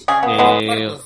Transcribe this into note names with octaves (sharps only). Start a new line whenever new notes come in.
C#3 G#4
B3
G#3 B3